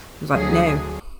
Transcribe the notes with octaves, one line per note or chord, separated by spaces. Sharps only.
D2 D3 F#3 G#4